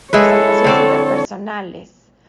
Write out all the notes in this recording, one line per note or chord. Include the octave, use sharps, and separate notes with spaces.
G#3 E4 A4 B4 C#5
D3 C4 D5